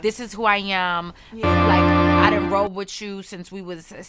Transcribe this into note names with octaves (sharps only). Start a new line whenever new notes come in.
F2 D4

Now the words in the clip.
this is who I am. Yeah. like I didn't roll with you since we was